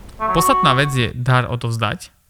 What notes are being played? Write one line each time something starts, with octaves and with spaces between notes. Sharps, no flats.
A3
F#3
F#4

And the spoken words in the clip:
Podstatná vec je dar odovzdať